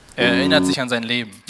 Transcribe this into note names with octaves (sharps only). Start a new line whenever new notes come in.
F#2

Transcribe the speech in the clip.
Er erinnert sich an sein Leben.